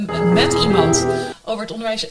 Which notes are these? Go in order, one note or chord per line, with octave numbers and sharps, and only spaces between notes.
E1 G#4
E2
E1 G#4
G4
E2 E4
G4
B3 G4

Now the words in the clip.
met iemand over het onderwijs.